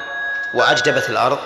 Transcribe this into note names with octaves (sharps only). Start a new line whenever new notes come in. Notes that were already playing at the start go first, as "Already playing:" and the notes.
Already playing: G#6
F#6